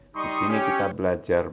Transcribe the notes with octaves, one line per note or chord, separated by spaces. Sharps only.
G3 D#4 D#5 C6 C#6 D#6
C#4 G4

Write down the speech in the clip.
di sini kita belajar